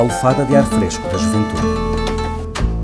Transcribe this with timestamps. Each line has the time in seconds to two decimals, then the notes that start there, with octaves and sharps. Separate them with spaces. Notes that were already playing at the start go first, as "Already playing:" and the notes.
Already playing: A4
0.09 F3 G5
0.30 G3 A4
0.51 A3 D5
0.71 A3 A4
0.93 A4
1.04 F3
1.14 A3 D5
1.34 A4
1.55 D5
1.76 A4
1.97 A4
2.18 A4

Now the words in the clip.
lufada de ar fresco da juventude.